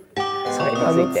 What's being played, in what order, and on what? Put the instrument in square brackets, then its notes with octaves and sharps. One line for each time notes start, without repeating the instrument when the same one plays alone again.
[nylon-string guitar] G4 G5 [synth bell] F#5 D6 [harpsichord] A5
[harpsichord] G#2 B3 C6
[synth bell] D5 C#6
[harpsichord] C3 F3 [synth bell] D#6